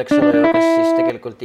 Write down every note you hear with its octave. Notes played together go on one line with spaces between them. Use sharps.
D4
D4
D4
E4
E4